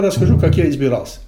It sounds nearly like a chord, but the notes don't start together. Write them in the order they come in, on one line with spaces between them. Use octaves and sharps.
A#2 D3 F2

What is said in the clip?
расскажу, как я избирался.